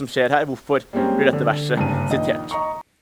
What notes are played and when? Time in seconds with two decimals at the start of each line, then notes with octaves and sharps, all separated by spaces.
0.93 G3 G#3 A#3 C4 C#4
1.33 D3
1.77 F#1 G2 D#7
2.10 A#1 D#3 D#5
2.51 D#5 A#5 C#6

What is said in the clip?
som skjer her? Hvorfor blir dette verset sitert?